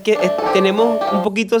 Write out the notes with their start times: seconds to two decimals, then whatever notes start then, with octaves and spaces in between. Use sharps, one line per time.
0.15 A3 D4
0.38 A4
0.46 F3 G4
0.78 A3 D4
1.01 G4
1.07 F3 F4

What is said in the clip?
que eh, tenemos un poquito